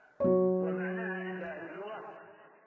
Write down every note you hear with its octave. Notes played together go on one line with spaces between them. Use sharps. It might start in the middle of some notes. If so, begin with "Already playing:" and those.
F#3 C#5